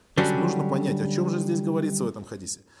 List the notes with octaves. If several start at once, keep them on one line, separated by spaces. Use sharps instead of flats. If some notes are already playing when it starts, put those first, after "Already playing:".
D3 F#3 G3 C#4 D4 F#4